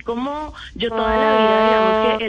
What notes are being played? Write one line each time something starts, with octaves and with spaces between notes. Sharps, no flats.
A3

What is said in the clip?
como yo toda la vida, digamos que he